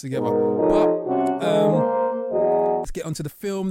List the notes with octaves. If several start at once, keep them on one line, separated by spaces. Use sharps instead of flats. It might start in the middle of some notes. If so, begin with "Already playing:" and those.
G#2 B2 A#4
F3 D#4 G4 A4 C#5 D#5
C3 G3 C#4 F#4
D3 G#3
A#3 C5
E2 F#3 F#4 G#4 D#5